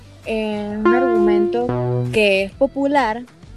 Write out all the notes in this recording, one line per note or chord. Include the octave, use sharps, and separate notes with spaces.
F4
B2